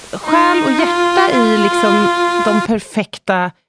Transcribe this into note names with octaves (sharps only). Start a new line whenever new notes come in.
D#4
F4
F4